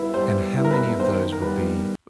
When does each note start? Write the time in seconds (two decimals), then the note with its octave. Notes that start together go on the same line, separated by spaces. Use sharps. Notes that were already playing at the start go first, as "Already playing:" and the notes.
Already playing: G3 B3 E4 B4
0.14 G3 C5
0.56 B3 E4
0.64 A#4
0.71 B4
0.99 D#3 C5
1.32 A#4
1.42 G3 B3 B4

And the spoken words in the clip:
And how many of those would be